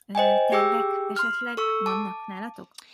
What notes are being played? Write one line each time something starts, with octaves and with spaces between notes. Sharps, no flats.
C5 D#5 G5 G#5
G4 G#4 G5 D6 E6
C6 F6
A4 C#6 E6
A5 D6